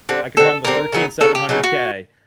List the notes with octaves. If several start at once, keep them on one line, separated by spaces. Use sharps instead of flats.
D3 G3 C4
D3 G3 C4 A4
D3 G3 C4 A#4
C#3 F#3 B3 D#4
C#3 F#3 B3 D#4 A4
G4
C#3 F#3 B3 D#4
F#4